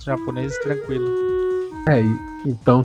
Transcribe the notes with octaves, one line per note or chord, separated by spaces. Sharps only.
E4
D#4
A#4
B4
A#4
G#4
A#4
G#4
F#4
D#4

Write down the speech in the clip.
os japoneses tranquilo. É, então,